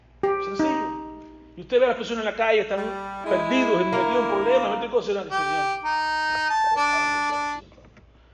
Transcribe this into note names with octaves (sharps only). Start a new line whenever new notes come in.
G4
D#4
G3
G#3 E4
D3 A#3 A#4
G4
D#4
A5
D4
D4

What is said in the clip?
Sencillo. Y usted ve a las personas en la calle, están perdidos, metidos en problemas, metidos en cosas. Señor, por favor, abre los ojos. Señor.